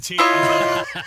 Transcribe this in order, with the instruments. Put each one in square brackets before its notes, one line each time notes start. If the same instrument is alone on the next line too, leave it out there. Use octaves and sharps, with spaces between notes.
[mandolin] E4 C#5 D#5 [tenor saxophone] F4